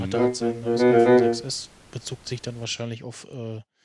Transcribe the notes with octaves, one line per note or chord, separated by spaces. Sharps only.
A#2
B2
A#2
A#2
B2
A#2
B2
A#2